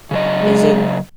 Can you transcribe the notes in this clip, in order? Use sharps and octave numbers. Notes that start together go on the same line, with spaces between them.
C#3 F#3 D#5
G#3